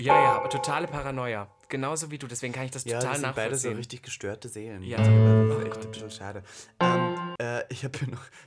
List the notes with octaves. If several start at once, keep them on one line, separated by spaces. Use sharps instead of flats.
G4 B4 C5 G#5 A5
A2
F3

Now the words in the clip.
Ja, dafür. ja, totale Paranoia. Genauso wie du, deswegen kann ich das Ja, total das sind beide so nachvollziehen. richtig gestörte Seelen, Ja. witzigerweise. Das ist Oh echt ein Gott. bisschen schade. Ähm, äh, ich habe hier noch,